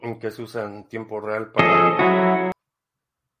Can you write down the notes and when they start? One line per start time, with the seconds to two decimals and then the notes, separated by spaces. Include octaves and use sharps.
1.59 F3 C#4 G#4 A4 D#5
1.99 F#3 E4 F#4